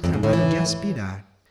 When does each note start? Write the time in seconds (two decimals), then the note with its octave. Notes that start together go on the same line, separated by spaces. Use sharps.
0.04 F2
0.13 G#2
0.23 A2
0.33 E3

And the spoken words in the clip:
trabalho de aspirar,